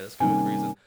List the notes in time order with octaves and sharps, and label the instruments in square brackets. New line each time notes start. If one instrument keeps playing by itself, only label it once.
[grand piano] C3 D#3 G3 A#3 C#4 [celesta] G#5